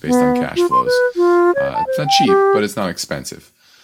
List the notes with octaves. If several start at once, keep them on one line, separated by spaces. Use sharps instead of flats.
B3
F4
C6
B4
F4
C#5
A5
C5
G5
G4